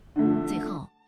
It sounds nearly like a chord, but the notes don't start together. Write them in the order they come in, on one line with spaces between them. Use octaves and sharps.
D3 A3 F3